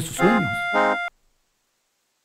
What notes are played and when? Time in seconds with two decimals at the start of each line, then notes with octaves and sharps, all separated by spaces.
0.18 C4 F4 G#4 F5
0.73 G#3 C4 D#4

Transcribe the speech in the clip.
sus sueños.